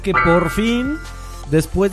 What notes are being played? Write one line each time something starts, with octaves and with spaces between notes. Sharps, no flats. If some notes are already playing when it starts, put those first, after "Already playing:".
D6 E6 F6 G6 B6 C#7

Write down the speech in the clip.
que por fin, después